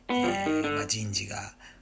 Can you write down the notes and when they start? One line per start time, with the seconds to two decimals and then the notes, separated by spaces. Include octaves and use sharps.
0.10 B3
0.24 F3
0.28 G3
0.46 D#3
0.64 D3